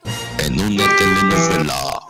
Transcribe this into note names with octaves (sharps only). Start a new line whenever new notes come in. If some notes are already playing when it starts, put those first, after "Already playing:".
G4
E3